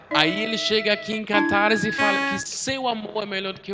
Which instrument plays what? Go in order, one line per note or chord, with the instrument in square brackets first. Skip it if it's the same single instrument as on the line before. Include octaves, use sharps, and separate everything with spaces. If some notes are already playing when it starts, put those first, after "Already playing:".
[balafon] D#4 D5 [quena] E5
[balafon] D4 E4 A5 [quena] G#6
[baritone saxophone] C#4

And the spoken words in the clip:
Aí ele chega aqui em Cantares e fala que seu amor é melhor do que